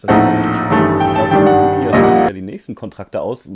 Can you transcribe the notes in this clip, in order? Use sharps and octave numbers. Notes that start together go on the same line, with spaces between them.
A#1 A2 A3 C4 D#4 F#5
A1 G2 D#3 A3
G5
A5
G2 D#3 G3 D4 G5
F#5
A#1 A#2 G3 A#3 D#5
F#5